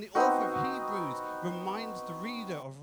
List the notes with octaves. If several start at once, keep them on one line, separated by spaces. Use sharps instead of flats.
B3 C4 D#4 F#4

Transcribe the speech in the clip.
the author of Hebrews reminds the reader of